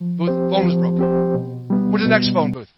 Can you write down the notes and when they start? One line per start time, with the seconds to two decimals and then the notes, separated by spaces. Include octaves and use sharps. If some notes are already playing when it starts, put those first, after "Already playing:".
Already playing: F3
0.27 C4 G4 C5
0.63 F3
0.99 C4 G4 C5
1.34 B2
1.70 G3 B3
2.06 B2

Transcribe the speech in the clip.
booth, phone was broken. Went to the next phone booth.